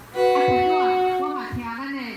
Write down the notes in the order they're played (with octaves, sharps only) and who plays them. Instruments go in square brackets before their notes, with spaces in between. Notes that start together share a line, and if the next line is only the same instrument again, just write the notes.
[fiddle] F#4 [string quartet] B4